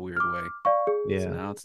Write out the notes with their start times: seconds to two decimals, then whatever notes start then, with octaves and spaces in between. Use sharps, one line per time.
0.16 D6 F6
0.65 D5 F5 C#6
0.87 G#4